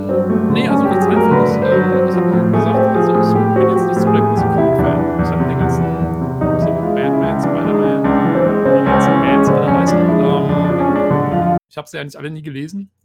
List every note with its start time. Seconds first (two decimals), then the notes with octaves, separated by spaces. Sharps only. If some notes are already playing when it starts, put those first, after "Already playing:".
Already playing: G2
0.09 F#3 C4
0.30 A3
0.50 D3
0.70 G2 C#4
0.85 G4
0.91 F#3
1.01 G#4
1.12 A3 A#4
1.31 D3 B4
1.51 G2
1.62 C5
1.72 F#3
1.92 C4
2.13 F3
2.33 A2
2.53 A3 G#4
2.74 C4 G4
2.95 F3 G#4
3.15 A2 G#4
3.35 A3 G4
3.56 C4 F#4
3.76 F3 G4
3.96 A2
4.07 G#4
4.16 A3
4.37 E2 G4
4.58 C3 E4
4.78 E2 D4
4.98 E3
5.19 E2
5.40 C3
5.60 E2
5.80 E3
6.00 E2
6.21 C3
6.41 E2 D#4
6.62 E3 E4
6.82 G#3 F4
7.03 C#3
7.13 E4
7.23 C#2
7.43 E3 D4
7.64 G#3
7.74 D#4
7.84 C#3
8.04 C#2 D4
8.25 E3
8.35 C4
8.46 G#3
8.65 C#3 C4
8.86 C#2 C#4
9.07 E3 C#4
9.27 G#3 C#4
9.47 D3 C4
9.68 F2 C#4
9.88 F3 D4
10.08 G#3 E4
10.29 D3
10.49 F2 D4
10.64 F3 D4
10.80 C#4
10.90 G#3
10.96 D4
11.10 D3
11.31 F2 F4
11.42 F4